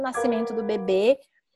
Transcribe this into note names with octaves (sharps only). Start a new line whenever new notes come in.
A#4 B4 F5 F#5 D6 G#6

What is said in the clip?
nascimento do bebê,